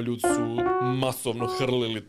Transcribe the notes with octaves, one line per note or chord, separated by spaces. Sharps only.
F4
D4
F4
F#4
F#4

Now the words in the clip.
ljudi su masovno hrlili